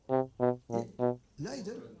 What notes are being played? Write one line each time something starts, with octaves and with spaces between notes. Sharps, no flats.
C3
B2
A#2
B2